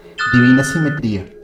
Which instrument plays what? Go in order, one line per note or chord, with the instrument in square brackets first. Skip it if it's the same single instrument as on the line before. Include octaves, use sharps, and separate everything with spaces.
[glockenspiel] D#6 F6 F#6 A6 E7 G7